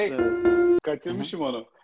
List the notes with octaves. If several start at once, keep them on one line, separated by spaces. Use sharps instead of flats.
F4
F4